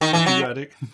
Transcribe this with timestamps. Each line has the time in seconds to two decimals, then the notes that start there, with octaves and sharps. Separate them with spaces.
0.01 D#3
0.13 E3
0.26 F#3